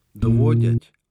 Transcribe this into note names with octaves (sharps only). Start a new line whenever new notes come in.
A#2